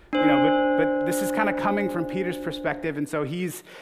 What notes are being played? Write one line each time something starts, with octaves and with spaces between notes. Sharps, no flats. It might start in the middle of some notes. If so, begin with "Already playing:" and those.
D4 C5